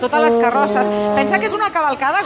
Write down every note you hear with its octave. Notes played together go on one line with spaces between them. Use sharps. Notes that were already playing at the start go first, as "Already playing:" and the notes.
A#3
G#3